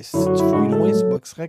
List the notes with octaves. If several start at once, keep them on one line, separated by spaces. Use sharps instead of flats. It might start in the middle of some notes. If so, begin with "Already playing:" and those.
F#2 D3 F#3 E4
F#4
E4
A2 G#3 F#4
A4
F#3